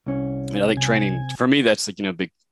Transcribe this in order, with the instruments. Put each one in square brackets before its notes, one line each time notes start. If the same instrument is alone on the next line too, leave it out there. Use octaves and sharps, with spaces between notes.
[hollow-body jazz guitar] C2 C#4
[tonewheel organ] C3 G#5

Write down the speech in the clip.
and i think training for me that's like you know big